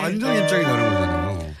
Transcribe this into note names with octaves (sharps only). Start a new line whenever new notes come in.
D#3 D5
F#3 D4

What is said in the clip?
완전 입장이 다른 거잖아요.